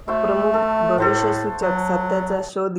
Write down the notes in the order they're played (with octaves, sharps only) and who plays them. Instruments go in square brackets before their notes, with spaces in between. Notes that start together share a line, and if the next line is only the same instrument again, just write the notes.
[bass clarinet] A3 [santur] F#4 C5 E5
[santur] A4
[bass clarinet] A2 [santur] A4 C5 F#5
[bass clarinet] F#3